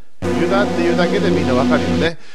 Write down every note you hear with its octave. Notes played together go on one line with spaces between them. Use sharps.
F#2 F3 B3